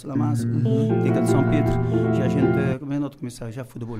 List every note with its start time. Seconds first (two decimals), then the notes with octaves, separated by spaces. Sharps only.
0.15 A#2
0.39 A#2
0.65 A3
0.89 F3 F4 G4
1.08 E4 F#4
1.15 A#2
1.28 F4 G4
1.41 A#2
1.47 E4 F#4
1.65 E2 F4 G4
1.92 A3 F4
2.03 E4 F#4
2.17 F3
2.42 C3 F4 G4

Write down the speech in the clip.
Salamanca, uhum. tem aquele de São Pedro, já a gente, como é que começar, já futebol.